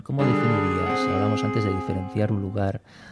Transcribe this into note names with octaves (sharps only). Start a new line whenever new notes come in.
D3 G3 D4 G#4
C4 F#5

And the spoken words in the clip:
cómo definirías? Hablamos antes de diferenciar un lugar